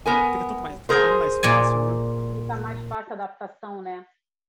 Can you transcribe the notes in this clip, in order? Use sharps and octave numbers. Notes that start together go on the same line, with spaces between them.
B3 A#4 G#5
G#4 A#4 C5
A#2 D5 G#5